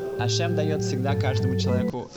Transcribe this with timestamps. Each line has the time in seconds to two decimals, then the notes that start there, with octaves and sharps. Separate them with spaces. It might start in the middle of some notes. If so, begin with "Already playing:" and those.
Already playing: G4
0.19 A2
0.49 F#3
0.79 A2
1.09 G2 A4
1.40 F#3
1.64 A4
1.69 A3 B4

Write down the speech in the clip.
Ашем дает всегда каждому человеку